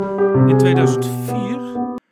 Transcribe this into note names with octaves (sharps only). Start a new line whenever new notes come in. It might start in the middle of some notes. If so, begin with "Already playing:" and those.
Already playing: G3
G4
C3
G#4
F#4
B2 G4
B3
B3